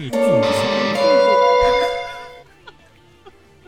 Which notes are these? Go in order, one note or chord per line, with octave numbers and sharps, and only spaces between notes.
A#3 A4 C#5 D5
G#2 G3
B4 C#5 F5